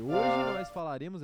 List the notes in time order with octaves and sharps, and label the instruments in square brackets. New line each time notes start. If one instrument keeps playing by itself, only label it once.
[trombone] C3 [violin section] D5 F5